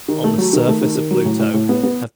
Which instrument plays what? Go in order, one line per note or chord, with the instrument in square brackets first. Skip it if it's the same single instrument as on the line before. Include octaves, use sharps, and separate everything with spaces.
[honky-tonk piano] D#3
A3
F#3
D#3
A3
D#3
D#3
F#3
A2
A2
A2
B3
B3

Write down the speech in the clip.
on the surface of Pluto have